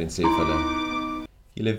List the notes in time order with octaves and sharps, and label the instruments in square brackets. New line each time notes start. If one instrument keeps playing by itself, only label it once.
[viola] B3 D#4 [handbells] E4 A#5 C6 [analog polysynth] D6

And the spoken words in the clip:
en sê vir hulle: "Julle